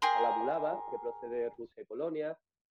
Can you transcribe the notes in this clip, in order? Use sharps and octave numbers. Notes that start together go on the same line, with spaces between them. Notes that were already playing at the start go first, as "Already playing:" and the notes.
G4 G#4 A#4 C6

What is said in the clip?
Está la bulava, que procede de Rusia y Polonia.